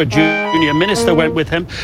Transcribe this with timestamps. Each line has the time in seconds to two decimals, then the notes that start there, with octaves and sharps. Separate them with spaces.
0.13 G#3 G5
0.47 B5
0.95 A#3